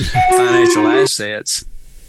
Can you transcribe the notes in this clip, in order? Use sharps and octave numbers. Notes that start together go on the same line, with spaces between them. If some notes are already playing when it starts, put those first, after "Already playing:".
F#5
F#4
F4
D#4
G4